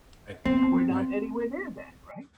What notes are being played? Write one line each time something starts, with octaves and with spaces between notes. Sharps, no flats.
B3 C4